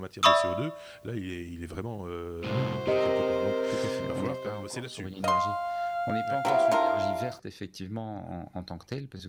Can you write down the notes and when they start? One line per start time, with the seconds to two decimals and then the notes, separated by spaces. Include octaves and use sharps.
0.23 D5 E5 B5 C#6 D#6 E6
2.44 F#1 C2 A2 E4 F#4 C5
2.87 C3 G4 A#4 D#5
5.24 D#5 F5 C6
6.45 C3 F#3 B3 E4 G4
6.72 D3 F4 A#4